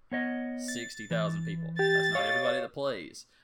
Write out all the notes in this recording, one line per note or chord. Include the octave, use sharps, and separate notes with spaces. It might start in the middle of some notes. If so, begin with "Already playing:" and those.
B3 C#5 D#5
A6
E3
G4 A6
G4 C#5 D#5 F5